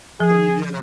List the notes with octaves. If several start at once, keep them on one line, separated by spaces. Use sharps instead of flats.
F3 G#4